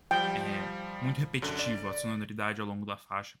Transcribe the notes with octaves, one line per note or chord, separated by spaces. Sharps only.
F3 G3 G5
F#2 D3
D5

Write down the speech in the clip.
é, muito repetitivo a sonoridade ao longo da faixa.